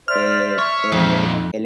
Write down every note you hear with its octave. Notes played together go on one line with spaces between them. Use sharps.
C5 D5 E5 F6
C#5 E5
F2 A#2 D#4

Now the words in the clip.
eh, eh, el